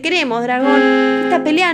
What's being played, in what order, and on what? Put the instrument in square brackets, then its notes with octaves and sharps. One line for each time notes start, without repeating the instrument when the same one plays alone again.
[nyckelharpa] C4 G#4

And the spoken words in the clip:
queremos, dragón, que esta pelea